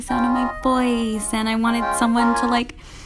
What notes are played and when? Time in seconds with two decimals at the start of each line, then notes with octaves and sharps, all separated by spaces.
0.08 G3 C#4 F4 G5
0.35 D#5
0.61 G3 C#4 F4
1.13 G#3 C#4 F4
1.65 G#3 C#4 F4 G5
1.82 G5
1.99 C5
2.16 A#3 C#4 F4 A#4
2.34 G#5